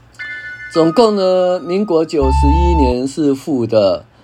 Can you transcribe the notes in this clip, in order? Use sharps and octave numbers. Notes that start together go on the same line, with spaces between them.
F#6 A6 C7
D#6
C#2 A5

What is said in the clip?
总共呢，民国九十一年是负的，